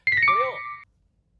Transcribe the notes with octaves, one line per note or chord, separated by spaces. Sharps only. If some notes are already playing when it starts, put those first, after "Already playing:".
C7
B6
A#6
C#7
D6